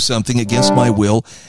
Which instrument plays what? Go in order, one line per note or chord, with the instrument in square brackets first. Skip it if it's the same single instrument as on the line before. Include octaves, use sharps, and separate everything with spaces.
[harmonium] C3 G3 D4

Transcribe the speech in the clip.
something against my will.